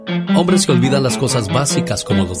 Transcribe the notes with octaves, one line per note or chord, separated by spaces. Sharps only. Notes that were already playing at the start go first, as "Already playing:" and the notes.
F3
G3
G3
F3
A2
G2
A2
C3
E3
F3
G3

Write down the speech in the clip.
Hombres que olvidan las cosas básicas como los